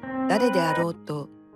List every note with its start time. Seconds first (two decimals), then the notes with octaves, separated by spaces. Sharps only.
0.03 C4
0.34 B4
0.65 D#4